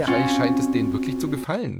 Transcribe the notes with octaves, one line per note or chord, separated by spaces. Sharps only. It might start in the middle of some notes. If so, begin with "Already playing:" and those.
C4 C#4 F4 F#4 C5 D5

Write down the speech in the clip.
Wahrscheinlich scheint es denen wirklich zu gefallen.